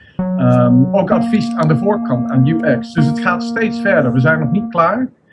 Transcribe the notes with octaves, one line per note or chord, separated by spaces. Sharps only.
F#3
A#3
A#3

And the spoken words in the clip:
Um, ook advies aan de voorkant, aan UX. Dus het gaat steeds verder. We zijn nog niet klaar.